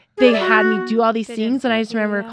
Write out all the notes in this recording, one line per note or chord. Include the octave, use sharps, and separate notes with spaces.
G#4
D5
E5
F#4